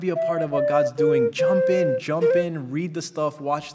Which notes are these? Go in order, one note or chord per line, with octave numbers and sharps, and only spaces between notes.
E5
E5
D5
A#4
C5
A#4
C5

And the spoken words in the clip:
be a part of what God's doing, jump in, jump in, read the stuff, watch